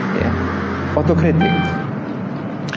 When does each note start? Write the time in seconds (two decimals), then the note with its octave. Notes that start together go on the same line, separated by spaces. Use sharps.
0.20 F2
1.41 G5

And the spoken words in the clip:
ya. Otokritik.